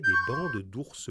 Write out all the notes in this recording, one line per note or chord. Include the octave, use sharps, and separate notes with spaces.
G6
C#6
C6